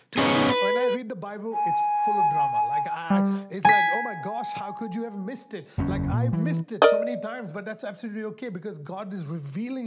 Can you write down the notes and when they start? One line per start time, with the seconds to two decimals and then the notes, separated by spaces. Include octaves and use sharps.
0.18 B3 C#4 D#4 G#4
0.49 B4
1.53 G#5
3.10 G3
3.65 G#5 B6
5.78 F#1 E2 C#4
6.13 A#2
6.33 E3
6.82 A#4 D5 D#5